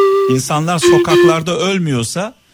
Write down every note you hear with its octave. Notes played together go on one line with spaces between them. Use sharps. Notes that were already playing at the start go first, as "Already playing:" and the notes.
Already playing: G4
F4
F4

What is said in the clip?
insanlar sokaklarda ölmüyorsa